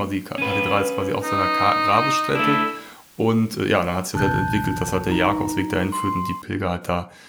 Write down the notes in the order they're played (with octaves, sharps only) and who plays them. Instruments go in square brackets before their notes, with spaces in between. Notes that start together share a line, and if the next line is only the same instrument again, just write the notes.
[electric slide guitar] C#4 B4
[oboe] D#4
[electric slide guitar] A3 D4 [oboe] E4
[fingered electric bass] A#1 E2 C3 [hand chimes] A5 F#6 G6
[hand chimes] D#4 A#5
C6